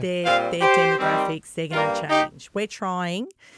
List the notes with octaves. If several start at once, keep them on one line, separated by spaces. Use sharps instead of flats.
A#2 G3 C4 C5 F5
G4 C5
D#3 G3 C4
G2 G3 A#3 F4 A#4
D#4 G4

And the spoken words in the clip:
their their demographics they're going to change we're trying